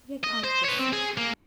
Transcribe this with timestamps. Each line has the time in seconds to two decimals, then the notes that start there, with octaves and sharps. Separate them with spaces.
0.24 D#5
0.44 C5
0.64 B4 C#5
0.79 C4
0.93 G#4
1.18 A#3